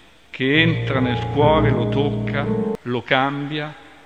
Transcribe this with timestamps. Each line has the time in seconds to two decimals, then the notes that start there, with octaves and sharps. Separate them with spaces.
0.54 A#1 A#2 F3
0.90 F1 G3 C#4 F#4 G#5 C#7
1.39 B1 D#3 G#3 D#4 F#6 D#7
1.53 A#1 D#4 E5
2.42 F#3 G#3 A3 G#4 A#4 C#5